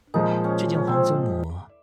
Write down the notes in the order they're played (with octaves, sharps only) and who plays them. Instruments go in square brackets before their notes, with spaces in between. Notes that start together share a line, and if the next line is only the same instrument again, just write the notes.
[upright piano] A#2 F3 G#3 [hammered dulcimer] D#4
[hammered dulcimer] C#4
C#4
C4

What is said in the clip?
这件皇祖母